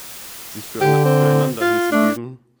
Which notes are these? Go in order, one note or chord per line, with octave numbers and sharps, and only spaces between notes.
D3 G4
C4
F4
A3 D4